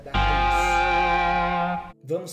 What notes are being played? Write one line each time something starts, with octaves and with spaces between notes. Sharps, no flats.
G1 F3 G5 G#5